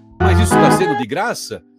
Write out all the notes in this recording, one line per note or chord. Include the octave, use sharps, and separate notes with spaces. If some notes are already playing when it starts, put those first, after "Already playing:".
F2 F#4
D#3 G#3 B3 F#4
G#4
F#4
G#4